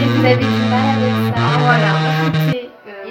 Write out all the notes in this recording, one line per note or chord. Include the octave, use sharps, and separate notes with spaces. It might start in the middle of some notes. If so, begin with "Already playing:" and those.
Already playing: A#2
A2
A#2
D3
D3
D#3
D#3